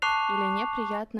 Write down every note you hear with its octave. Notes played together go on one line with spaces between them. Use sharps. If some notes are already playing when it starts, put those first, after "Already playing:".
A5 C#6 D6 F#6 C7 F7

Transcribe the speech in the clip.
или неприятно